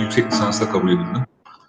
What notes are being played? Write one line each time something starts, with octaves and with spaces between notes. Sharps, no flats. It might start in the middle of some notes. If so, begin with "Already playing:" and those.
Already playing: A2 A3 D#4 G4 C5
A#1 A2 A3 D#4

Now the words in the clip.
yüksek lisansla kabul edildim.